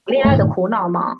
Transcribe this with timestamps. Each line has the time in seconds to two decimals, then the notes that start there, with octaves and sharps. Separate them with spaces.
0.25 A3
0.28 G2
0.31 D#3
0.34 A#2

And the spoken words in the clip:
恋爱的苦恼吗？